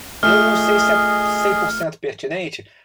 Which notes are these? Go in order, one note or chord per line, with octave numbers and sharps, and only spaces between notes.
A3 F4 G#4 D#5 F6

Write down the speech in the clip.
eu não sei se é 100% pertinente,